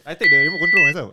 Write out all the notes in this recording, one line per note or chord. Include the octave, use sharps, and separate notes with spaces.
B6
E7